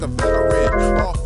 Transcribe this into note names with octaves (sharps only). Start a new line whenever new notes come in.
E4 G#4 A4 C5 D#5
G#3 F4 G4 B4 C#5 F5